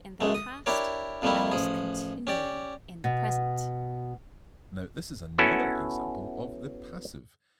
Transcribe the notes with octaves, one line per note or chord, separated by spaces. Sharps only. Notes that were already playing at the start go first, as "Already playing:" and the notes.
C#2 F#2 G#3 A3
D#6
D4 E4 G4 A#4 C#5
F2 F3 G3 A3 A#3 E4
A1 F3 G#4
C#4 G4 D5
B2
B3 C#4 E4 F#4 A4